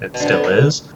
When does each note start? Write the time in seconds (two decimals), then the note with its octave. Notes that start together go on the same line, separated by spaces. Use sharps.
0.14 B2
0.20 D3
0.26 C3
0.32 B3